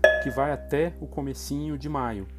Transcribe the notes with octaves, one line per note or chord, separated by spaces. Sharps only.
D#5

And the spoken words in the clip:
que vai até o comecinho de maio.